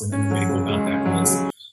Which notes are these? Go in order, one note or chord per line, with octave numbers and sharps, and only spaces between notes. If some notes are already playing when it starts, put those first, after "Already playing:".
C#4
F#3
C#3
C#2
C#4
F#3
C#3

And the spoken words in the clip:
And, and the way to go about that was